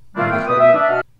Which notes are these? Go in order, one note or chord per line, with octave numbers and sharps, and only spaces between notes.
D#3 G3 A3 C4 D4 F4
A3 B3 G5
B4 D#6
E5
D4
B2 D#5 F#5 F6